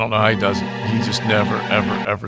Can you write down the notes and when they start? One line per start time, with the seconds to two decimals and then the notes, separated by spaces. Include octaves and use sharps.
0.10 B2 G3 A#3 A5 B5
0.42 G#5 A#5
0.72 G#5 A#5
1.04 G5 A5
1.35 F#5 G#5
1.65 F5 G5